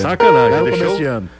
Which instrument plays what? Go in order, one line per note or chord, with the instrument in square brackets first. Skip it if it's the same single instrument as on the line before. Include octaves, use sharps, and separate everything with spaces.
[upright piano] A#4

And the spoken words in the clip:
Sacanagem. Belo Deixei começo de o, ano.